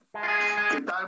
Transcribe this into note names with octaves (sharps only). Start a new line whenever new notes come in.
G#3
F4
G#4
G#3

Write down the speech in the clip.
¿Qué tal?